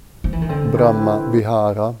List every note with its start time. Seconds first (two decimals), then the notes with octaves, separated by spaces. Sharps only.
0.24 F3
0.33 E3
0.42 D#3
0.49 D3 C4
0.76 E4 G4 B4
1.01 C4